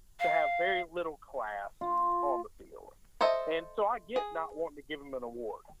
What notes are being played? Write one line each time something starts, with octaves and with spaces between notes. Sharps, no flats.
F5
F4
A4 C5 D#5 E5
G#4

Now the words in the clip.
to have very little class on the field, and so I get not wanting to give him an award.